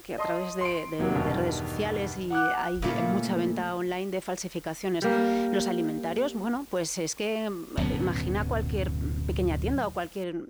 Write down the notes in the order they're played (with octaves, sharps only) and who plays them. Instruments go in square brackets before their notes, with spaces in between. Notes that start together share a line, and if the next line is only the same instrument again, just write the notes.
[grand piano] D#5 A5 C6 D#6
C6 D7
E2 C3 F#3 A#3
E2 G2 B2 D#3
F#5 D6 F#6
[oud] A#2 A3 A#3 [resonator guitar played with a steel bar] C#3 E4 F4
[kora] G3 A#3
[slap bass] D1 F#2 B2 B3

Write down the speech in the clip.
que a través de, de- de redes sociales y hay mucha venta online de falsificaciones. Los alimentarios, bueno, pues es que mm, imagina cualquier pequeña tienda o cualquier,